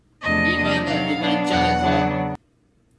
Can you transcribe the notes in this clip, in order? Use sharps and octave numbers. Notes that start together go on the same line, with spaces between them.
E2 C3 F3 A3 D4 D#5
C3 F3 A#3 D4
C3 D#3 F#3 F5
B2 F#3 B3 D4
E2 B2 F#3 F#5
C#3 F#3 B3 D4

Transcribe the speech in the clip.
even the evangelical,